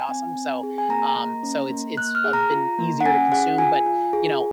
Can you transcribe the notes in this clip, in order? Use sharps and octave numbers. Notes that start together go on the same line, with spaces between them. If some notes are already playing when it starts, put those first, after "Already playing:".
Already playing: G#5
C4
C4
G#4
G#5
A#3 A#5
A#3
C#4
A#3
A#3 F#6
F6
G#4
A#5
F4
A#3
F#5
C#4 G#5
G#4 F#5
F4 G#5
F4
G#4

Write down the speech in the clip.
awesome. So um, so it's it's uh, been easier to consume, but you know